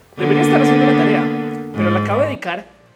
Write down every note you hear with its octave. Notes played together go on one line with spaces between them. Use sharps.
D3 A#3 B3
G#2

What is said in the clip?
debería estar haciendo la tarea, pero la acabo de dedicar